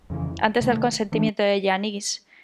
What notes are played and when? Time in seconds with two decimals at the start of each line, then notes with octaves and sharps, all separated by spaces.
0.10 F2 C#3 E3
0.61 C3 D#3 F#3 A3
1.12 E3 A3 D4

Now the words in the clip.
Antes del consentimiento de Janice,